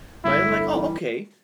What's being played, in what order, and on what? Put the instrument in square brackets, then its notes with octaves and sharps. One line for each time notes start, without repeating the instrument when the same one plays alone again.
[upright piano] G1 G2 D3 [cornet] E4
[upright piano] E3 G3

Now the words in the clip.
right? I'm like, oh, okay.